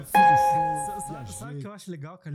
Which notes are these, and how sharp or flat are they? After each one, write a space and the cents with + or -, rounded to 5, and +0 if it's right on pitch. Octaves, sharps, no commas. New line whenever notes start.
C5 +10 G#5 +0